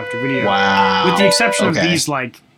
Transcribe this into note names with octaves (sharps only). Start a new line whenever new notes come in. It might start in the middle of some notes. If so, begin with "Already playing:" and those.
Already playing: B4 F5
C#5
A5
D5